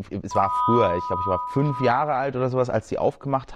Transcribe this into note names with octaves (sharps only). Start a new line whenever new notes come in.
B5 D#6